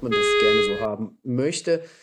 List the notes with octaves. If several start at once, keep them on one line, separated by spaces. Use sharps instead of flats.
G#4